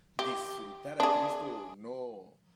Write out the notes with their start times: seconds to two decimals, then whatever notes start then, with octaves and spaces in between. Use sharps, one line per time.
0.19 G4
1.00 D4 G#4